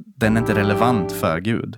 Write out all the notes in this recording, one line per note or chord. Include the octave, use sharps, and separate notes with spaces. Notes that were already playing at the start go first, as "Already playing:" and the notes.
G#1 F3 D4 E4 G4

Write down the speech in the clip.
den är inte relevant för Gud.